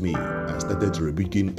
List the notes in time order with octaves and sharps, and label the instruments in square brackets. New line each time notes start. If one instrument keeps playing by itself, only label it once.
[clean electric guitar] E2 D3 G3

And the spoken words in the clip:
me and started rebuking